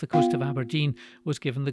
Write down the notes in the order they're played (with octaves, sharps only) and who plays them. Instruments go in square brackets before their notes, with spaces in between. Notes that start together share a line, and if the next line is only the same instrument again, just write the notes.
[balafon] B3 F4 F5 G5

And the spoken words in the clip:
the coast of Aberdeen, was given the